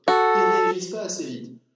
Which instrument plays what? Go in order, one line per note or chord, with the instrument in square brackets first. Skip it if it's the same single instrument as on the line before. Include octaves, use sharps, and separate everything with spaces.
[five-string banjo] F#4 [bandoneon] A4